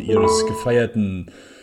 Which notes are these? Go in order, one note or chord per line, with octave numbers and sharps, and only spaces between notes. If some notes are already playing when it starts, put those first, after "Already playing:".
A3
C#6
B5